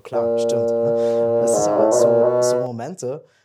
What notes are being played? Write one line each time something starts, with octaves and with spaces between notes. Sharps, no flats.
A#2
G#2
A2
B2
A#2
B2